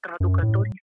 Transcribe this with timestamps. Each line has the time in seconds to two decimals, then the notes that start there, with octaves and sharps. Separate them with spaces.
0.20 F#2
0.42 A2